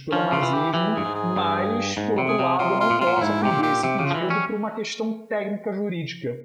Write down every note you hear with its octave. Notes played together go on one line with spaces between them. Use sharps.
F3 C#4
C#3 F4
E3
G4
E3 G4
G2 G#4
G#2
G#4
G2
G#2
C3
G#4
C3
C3 F4
F4
A#2
C3 F4
A#2
A#2
G#2 E4
C3 G4
A#2
G4
C3 G4
C#3
F4
F3
E3
G#3
G3
C#4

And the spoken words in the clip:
pelo nazismo, mas, por outro lado, não posso atender esse pedido por uma questão técnica jurídica.